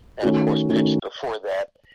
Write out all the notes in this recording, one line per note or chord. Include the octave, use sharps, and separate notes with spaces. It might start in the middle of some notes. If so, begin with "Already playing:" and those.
D#3 A3 C#4 F#4
D#3 A3 C#4 F#4